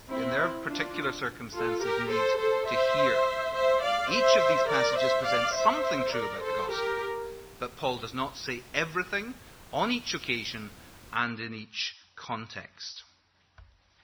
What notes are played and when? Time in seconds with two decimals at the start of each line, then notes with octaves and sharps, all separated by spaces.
0.11 C4 E4
0.68 D4 F4
1.54 F4 A4
1.83 G4 A#4
2.12 A4 C5
2.40 A4 C5
2.69 C5 E5
3.55 C5 E5
3.84 D5 F5
4.13 C5 E5
4.70 A#4 D5
4.98 C5 E5
5.27 D5 F5
5.56 C5 E5
6.13 A#4 D5
6.42 A4 C5
6.71 G4 A#4